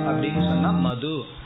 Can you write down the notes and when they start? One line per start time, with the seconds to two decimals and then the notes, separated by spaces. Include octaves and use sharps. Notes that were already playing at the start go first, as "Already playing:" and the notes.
Already playing: G#2 D#3
0.35 F2